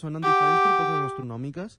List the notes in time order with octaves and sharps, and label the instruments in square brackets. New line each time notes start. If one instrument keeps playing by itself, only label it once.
[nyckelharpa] G4 [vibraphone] F#5